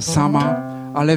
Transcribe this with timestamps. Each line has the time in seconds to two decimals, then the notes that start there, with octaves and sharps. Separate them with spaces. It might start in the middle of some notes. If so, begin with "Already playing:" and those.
0.07 E3
0.15 F#3
0.23 G3
0.32 A3
0.40 C3 B3